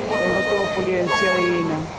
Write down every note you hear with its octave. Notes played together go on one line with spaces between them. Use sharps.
D#5
C#5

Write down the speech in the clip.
tengo tu opulencia divina,